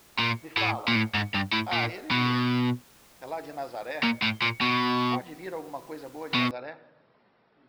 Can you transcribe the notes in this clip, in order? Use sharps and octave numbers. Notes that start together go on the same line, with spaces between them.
A#2
A2
A#2
A2
G#2
G2
A2
A#2
B2
A#2
A2
A#2
B2
B2